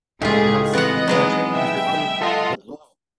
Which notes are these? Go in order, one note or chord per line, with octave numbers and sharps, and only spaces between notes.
C#2 A2 D#4 F4 G4 G#4 D#5
E3 B3 C4 D#4 D#5 F#5
F#3 G#3 B3
E5 G5
F4 A4 D#5 F#5